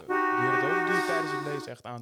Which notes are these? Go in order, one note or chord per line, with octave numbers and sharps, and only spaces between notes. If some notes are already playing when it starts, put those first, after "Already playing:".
D#4 F#4 G4